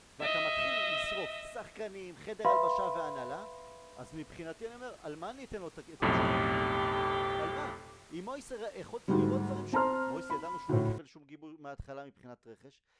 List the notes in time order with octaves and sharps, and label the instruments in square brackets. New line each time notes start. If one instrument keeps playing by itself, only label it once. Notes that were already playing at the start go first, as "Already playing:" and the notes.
[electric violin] D#5 E5
[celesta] B4 E5 F5 B5 C6
[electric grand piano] B1 F2 A2 [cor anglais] G4
[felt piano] D2 G#2 G3
C4 A5 A#5 C6 F6
B5
D2 A2